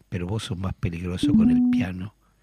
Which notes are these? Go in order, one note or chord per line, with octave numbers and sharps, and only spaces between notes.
D4
A3
B3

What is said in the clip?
pero vos sos más peligroso con el piano